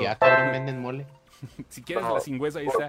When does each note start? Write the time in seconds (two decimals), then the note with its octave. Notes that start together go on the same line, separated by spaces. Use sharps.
0.22 C5 E5 A5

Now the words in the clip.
dije, ah, cabrón, venden mole. Si quieres No, la sin hueso, ahí Por- está.